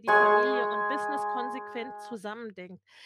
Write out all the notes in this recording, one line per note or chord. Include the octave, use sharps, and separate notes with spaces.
G#3 G#5 C#6